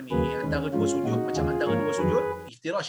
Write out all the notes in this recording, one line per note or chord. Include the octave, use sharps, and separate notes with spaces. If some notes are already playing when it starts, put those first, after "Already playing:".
D#2 C#3 F#3 A#3 G#4 B4
D#2 D#3 G#3 C#4
G#2 F3 G#3 C#4 F4
A#2 G#3 D#4 F#4
D#2 C#3 G#3 F4 G#4
G#2 F3 A#3 A#4 C#5
F2 D#3 F#3 G#4 B4